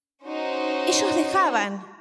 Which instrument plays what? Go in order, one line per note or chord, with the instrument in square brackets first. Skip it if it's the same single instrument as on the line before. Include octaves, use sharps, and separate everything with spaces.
[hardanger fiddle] C#4 F#4 [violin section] D#4 C5